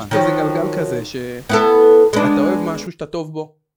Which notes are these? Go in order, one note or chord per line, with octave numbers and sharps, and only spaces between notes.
D#3 F3 F#3
B3 E4 A4
G#3 B3 D4